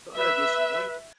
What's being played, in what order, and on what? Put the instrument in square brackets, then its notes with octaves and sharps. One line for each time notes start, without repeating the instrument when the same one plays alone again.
[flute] B4 [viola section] E5